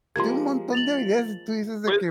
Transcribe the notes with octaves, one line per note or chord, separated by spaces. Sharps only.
F3 G#3 A#3 G4 C6 G#6
A6 F7 F#7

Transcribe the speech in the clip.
Tiene un montón de habilidades y tú dices de Puedes que.